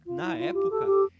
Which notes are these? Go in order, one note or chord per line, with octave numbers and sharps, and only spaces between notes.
F4
E4
F4
G4
A4
G4